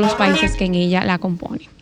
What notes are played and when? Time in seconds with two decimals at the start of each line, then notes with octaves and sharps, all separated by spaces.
0.03 G#3
0.11 A#3
0.18 C4
0.26 C#4
0.34 D#4